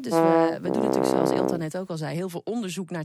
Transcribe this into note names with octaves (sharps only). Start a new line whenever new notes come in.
E3
C2